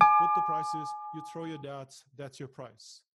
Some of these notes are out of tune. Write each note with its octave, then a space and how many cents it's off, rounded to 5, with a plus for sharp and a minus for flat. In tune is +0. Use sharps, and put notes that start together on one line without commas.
G#5 +25 D6 +30